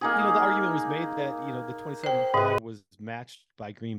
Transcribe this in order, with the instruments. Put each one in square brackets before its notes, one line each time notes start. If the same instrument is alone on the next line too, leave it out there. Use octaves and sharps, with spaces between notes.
[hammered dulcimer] A#3 D#4 G#4
[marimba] C5 G5
[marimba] G#2 [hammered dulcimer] B4 D#5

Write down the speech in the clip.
You know, the argument was made that, you know, the 27-5 was matched by Green